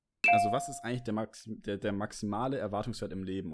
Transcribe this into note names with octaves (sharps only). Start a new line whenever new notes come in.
F5 D7 E7